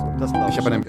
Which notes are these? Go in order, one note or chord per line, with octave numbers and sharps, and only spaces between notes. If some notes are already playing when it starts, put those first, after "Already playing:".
Already playing: D2
C3
E3 G5
C3